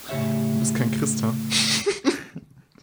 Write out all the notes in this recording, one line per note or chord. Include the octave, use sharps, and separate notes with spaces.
A2 C#3 G4 C#5 E5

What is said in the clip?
du bist kein Christ, ha?